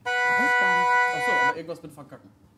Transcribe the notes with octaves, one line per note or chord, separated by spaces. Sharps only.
B4 F#5 B5